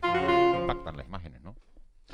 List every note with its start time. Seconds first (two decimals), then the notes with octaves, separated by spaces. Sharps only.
0.03 F3 F4
0.14 F#4
0.20 C#3
0.26 F4
0.36 C#3
0.53 F3